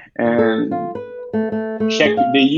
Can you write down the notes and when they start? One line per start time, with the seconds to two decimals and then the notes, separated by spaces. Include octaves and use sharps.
0.24 D#3
0.38 A4
0.71 F4
0.95 B4
1.33 A3
1.52 A3
1.80 A3
2.05 G#4
2.17 F5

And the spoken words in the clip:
and check the